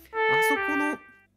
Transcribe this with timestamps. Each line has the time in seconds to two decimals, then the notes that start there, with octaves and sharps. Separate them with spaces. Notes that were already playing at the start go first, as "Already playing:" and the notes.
0.15 A4
0.56 G4